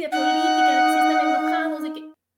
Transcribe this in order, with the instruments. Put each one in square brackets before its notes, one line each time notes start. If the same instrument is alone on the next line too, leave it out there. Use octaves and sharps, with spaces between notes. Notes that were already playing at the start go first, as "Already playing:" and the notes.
[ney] D#4 [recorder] F#5